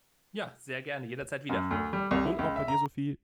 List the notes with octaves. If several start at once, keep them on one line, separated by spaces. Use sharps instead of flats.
F#2
D2
G3
C2
E4
C#2
E5
A#5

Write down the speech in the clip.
Ja, sehr gerne, jederzeit wieder. Und auch bei dir, Sophie.